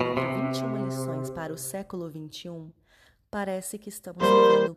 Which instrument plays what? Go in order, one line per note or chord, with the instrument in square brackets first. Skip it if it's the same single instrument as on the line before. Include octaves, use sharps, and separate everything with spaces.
[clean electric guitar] B2
C3
[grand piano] G3 A#3 [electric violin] C5